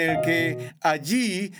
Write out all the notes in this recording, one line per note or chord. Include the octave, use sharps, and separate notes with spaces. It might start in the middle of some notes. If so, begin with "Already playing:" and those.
F5
B2 D#5
B2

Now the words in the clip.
el que allí